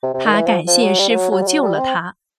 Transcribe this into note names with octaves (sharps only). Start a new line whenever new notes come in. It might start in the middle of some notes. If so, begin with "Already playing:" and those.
C3
C3
D#3
E3
F3
F3
F#3
G3
F3
F#3
F#3
G3
F#3
G3
C4